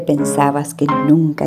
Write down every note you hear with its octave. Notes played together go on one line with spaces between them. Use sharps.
C#3 G#3 C#4
C#3 G#3 C4 C6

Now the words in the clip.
pensabas que nunca